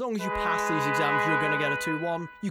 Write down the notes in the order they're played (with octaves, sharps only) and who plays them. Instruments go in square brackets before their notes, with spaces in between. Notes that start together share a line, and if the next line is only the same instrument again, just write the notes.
[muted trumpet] G#3 [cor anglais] B4